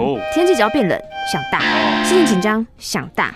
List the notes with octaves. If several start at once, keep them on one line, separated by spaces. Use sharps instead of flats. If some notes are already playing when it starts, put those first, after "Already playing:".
D#5 G5
G5
D2 F4 G5